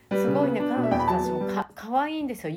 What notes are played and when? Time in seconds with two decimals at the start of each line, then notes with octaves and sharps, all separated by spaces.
0.11 G3 B4
0.27 C#3
0.43 B3
0.60 D4
0.76 B2
0.83 E5
0.91 E2 G5
1.00 B5
1.08 F#3 A5
1.24 B3
1.40 G3